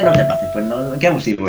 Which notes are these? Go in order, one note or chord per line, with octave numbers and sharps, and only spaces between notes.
E5